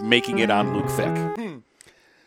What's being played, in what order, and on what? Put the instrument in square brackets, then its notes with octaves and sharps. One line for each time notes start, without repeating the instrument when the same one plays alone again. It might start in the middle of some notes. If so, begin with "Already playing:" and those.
Already playing: [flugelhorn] G4
[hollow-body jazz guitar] G3
[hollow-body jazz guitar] G#3 [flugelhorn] G#4
[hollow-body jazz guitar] C3
C#3
C3
E3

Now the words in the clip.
making it on Luke Fick. Hmm.